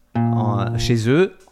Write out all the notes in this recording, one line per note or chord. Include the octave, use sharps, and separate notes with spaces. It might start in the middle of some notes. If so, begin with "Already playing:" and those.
A#2